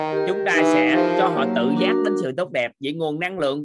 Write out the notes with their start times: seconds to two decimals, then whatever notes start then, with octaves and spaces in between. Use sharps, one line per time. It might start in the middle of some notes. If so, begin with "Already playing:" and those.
Already playing: D#3
0.12 G4 A#4
0.53 E3 D#4
0.94 F3 G4 A#4
1.35 F#3 A#3
1.77 D4 F#4 A#4